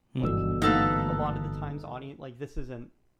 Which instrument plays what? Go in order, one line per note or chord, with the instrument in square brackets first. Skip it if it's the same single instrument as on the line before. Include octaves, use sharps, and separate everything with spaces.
[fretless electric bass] G1 B2 D3 [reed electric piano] G#2 E3 E6
[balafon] A3 A#3 F5 [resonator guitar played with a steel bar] D#4 A4 B4